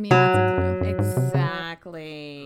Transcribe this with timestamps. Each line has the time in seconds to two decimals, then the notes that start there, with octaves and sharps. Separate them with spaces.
0.11 C3 F#3
0.34 G#2
0.58 F#2
0.81 F#2
0.99 G#2
1.17 C3
1.34 C#3